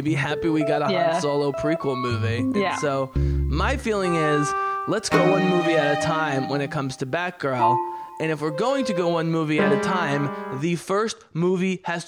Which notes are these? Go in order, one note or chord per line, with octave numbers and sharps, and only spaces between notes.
C#3
A4
E5
E5
B5
E5
C#6
G#2
C4
C6
C#2
G4
D#3 E3 C4 D4 F#4 D#5 G5
F4 A5 C6
C5
G3 G#3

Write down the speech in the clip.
Be happy we got a Yeah. Han Solo prequel movie. And Yeah. so my feeling is, let's go one movie at a time when it comes to Batgirl. And if we're going to go one movie at a time, the first movie has